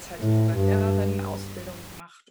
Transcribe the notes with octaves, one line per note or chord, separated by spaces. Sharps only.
A2
G2